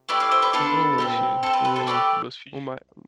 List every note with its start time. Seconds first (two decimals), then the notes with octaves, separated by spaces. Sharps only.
0.09 A3 E4 G4 B4 D5
0.20 D5 F5
0.31 C5 E5
0.42 B4 D5
0.53 B3 D4 F4 A4 B4
0.98 C4 E4 G4
1.43 C4 G4 A4
1.53 B4
1.65 B4
1.76 A4 C5
1.87 A3 D4 G4 B4 D5